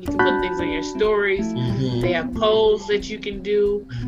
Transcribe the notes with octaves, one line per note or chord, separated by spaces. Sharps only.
F#4 A5 B5 F#6 G6